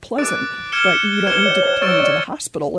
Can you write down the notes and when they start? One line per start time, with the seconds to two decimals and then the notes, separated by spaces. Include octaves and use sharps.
0.18 A#4 D6 F#6 A6 D7
0.72 F6 G#6 C#7 E7 G7
1.27 B4 F6 G#6 C#7 E7 G7
1.46 C#5
1.63 C5
1.81 C#5 C#6 E6 A6 D7 G7
2.00 D5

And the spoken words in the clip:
pleasant, but you don't need to get thrown into the hospital